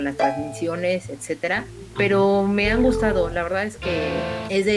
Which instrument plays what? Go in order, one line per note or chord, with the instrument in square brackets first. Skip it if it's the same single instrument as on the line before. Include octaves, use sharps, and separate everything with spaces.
[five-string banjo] E5 G5 G#5
[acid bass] F1 [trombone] A4
[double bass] E2 [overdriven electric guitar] A3 F4 [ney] C5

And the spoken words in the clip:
en las transmisiones, etcétera, pero me han gustado, la verdad es que es de